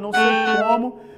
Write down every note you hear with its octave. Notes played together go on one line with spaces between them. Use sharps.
A3 F#5
G5
F#5
E5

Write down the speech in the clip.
não sei como,